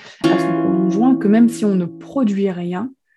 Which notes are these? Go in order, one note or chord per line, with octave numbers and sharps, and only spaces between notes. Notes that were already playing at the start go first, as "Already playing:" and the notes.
E3 C#4 F4